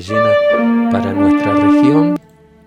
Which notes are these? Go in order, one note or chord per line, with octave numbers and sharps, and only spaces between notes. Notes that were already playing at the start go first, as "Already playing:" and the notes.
D5
A#3
D4